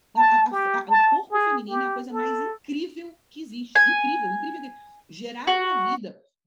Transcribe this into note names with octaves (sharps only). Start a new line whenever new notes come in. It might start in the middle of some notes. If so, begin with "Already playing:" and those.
A5
G4
A5
G#4
G4
A4
G#5
F#4